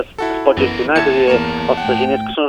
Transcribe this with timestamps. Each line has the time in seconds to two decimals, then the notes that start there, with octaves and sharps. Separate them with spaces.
0.18 E4 F#4 A4
0.57 F#2 E3 B3 A#4
0.96 D#2 B3 E4 A5 G#6 C#7
1.27 E2 A#3 A#4 C#5 A5
1.77 A2 F#5 G5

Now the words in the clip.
es, es pot gestionar, és a dir, els traginers que són